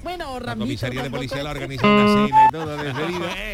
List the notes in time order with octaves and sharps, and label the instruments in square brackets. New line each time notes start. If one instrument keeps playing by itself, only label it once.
[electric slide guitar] G#3
[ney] A5